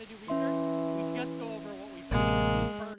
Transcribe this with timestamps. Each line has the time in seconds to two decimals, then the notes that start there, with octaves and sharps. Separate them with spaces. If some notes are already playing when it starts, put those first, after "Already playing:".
0.28 E3 C#4 E5 C6
2.11 A1 C3 G#3 A#3